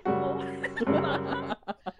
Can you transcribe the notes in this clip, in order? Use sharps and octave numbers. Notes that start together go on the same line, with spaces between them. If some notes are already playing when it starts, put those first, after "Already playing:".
F#2 C#3 G3 F#4
F#2 C#3 G3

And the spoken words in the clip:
我会把它